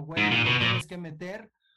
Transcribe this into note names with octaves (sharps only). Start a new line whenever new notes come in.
G#2
A#2
B2
A#2